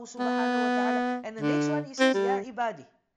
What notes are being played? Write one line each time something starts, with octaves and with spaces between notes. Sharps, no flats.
B3
D3
C4
G3